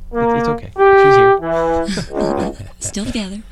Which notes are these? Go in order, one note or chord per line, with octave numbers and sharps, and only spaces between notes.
A#3
G4
E3
C#2